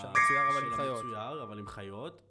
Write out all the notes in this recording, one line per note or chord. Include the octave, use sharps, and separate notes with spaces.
D6 G#6 A#6 C7 C#7